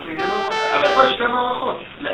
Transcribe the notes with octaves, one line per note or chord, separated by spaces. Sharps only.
G4
A4
G4